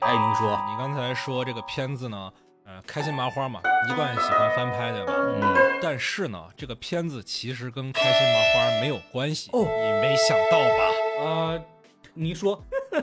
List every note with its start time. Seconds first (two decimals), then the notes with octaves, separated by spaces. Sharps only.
0.02 C#5 G5 A#5 B5 D6 D#6
3.00 A5
3.64 F#5
3.90 B3
4.17 E5
4.31 D#5
5.07 C#4
5.42 B4
5.55 C5
7.95 D4 E5
9.63 A4 E5